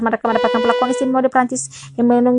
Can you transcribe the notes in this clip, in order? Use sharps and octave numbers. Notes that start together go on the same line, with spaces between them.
B4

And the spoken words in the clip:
Mereka mendapatkan perlakuan istimewa di Prancis yang